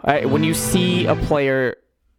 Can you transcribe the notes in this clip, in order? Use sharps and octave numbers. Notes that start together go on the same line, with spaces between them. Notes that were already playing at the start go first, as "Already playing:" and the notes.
A2 A3 E4 B4
B2 A3 G4 B4
A2 E3 B3 G4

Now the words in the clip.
I, when you see a player,